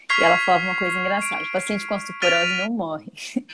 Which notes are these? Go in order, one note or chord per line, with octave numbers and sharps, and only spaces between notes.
C#6 F6 G#6 B6 C7 F7
D7
F6 A6 B6 D7 D#7 F7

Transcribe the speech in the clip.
e ela falava uma coisa engraçada: o paciente com osteoporose não morre.